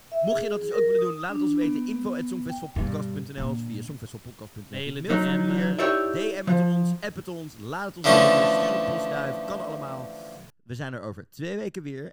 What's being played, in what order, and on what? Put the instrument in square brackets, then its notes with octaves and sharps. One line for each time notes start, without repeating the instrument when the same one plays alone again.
[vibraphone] E5
G#4
A#4
D#6
D4
B3
G5
[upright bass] G2 B2
A#2 D3
[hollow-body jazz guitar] F#3 D#4
D#4 E4 G4 C#5 D5 E5
F3
[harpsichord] D3 E3 F3 A3 C#4